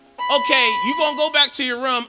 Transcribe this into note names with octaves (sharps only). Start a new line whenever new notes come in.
B5